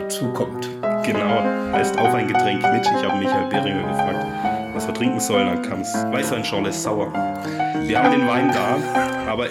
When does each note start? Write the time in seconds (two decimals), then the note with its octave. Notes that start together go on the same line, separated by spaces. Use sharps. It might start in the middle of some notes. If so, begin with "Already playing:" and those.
Already playing: G3 D#5
0.24 B2
0.54 B2
0.83 G#3 E5
1.14 G#3
1.29 F5
1.44 C4
1.73 G3 F#5
1.98 G5
2.04 B2 F#5
2.34 B2 F#5
2.64 G3 F#5
2.86 G#5
2.94 C4
3.09 G5
3.25 C4
3.32 G#5
3.54 C#3 G5
3.83 G#3
3.99 G5
4.13 D#2
4.43 A2 F#5
4.75 A3
5.04 C4
5.33 B3 F5
5.64 A2
5.94 A2
6.24 D#2
6.54 E3
6.85 D#2
7.14 G2 F5
7.44 D#3
7.59 F#5
7.74 D#3
7.96 F#5
8.04 B3 G5
8.34 B2
8.49 G5
8.65 B2
8.95 C4 G5